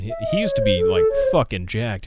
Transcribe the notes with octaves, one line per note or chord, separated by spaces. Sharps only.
E5
D#5
C#5
C5
A4
G#4
A4
C#5
C5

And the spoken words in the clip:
He, he used to be like fucking jacked.